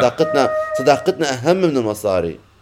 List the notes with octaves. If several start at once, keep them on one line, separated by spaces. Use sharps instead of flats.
D#5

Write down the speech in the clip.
صداقتنا صداقتنا أهم من المصاري.